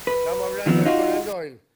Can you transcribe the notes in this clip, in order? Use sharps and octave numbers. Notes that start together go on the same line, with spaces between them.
B4
D#3 F3 B3 C4
D#4 F4 F#4